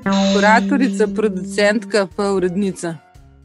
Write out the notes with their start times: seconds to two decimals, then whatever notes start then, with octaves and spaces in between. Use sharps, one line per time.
0.06 G3